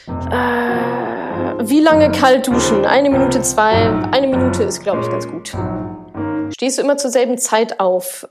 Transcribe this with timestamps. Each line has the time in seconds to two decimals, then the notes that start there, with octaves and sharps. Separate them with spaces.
0.08 F1 F2 C3
0.68 C3 F3 C4 F#4
1.29 G#2 F3 G#3 C4
1.90 F#1 F#2 D#3 A#3 D#4
2.50 D#2 C#3 F3 G#3 C4
3.11 C#2 C3 F3 C4
3.71 A#1 G#2 F#3
4.32 F#1 F#2 F3
4.92 A#2 G#3 C#4
5.53 A#1 G#2 F#3
6.14 G#2 D#3 A#3 C#4